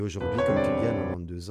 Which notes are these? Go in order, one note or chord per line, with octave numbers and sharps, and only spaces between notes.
E1 B4
C#5
D3 G3 C4
D5